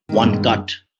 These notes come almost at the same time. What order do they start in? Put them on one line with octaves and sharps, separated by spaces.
D#3 B2 G#3 G2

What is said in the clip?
one cut